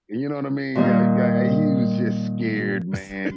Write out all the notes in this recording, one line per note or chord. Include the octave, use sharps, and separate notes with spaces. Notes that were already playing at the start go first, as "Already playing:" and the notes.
A#2 D#3 G3 A#3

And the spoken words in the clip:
You know what I mean? I, I, he was just scared, man.